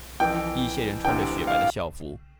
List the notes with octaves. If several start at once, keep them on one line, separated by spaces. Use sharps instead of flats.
F2 E3 G5
D2 C3 E3 G5
F5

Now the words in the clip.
一些人穿着雪白的校服。